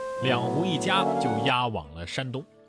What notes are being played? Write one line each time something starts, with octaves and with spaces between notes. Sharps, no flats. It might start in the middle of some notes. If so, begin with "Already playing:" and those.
Already playing: C5
A2 F#3 B3
D3 F#3 A#3 C#4 C5
C#5
E5
F5
F#5